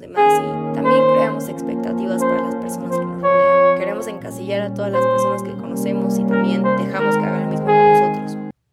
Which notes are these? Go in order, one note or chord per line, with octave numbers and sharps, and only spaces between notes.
D#3 A#3 C#4 G#4
C5
F3 A#3 C#4
C5
F3 C4 C5
C#5
A#2 G3 C#4
C5
C3 G3 A#3 C#4
A#4
C5
D#3 G#3 C4 A#4
G#4